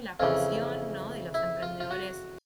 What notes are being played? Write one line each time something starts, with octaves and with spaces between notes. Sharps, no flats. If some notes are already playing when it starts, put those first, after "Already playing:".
F2 C#3 E3 F4
E4
F4
F4
F#4